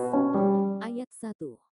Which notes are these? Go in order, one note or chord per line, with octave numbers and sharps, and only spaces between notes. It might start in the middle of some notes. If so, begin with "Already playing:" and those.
Already playing: B2
C#4
G3